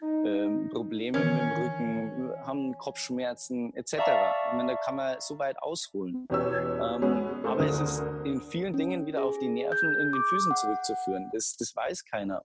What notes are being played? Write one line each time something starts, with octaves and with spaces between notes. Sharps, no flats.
D#4
D#3 E3 C#4 A#4
D5 E5 F5 A5 A#5 C#6
E2 B2 C#4 G4 C#5 E6
G#3 B3 C#4 F#4 G#4
A3 A#4 C5
D2 D3 A#4 D#6
C#4
G#4
G6
D6
F#5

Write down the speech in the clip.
ähm, Probleme mit dem Rücken, haben Kopfschmerzen etc. Ich meine, da kann man so weit ausholen. Ähm, aber es ist in vielen Dingen wieder auf die Nerven in den Füßen zurückzuführen. Das, das weiß keiner.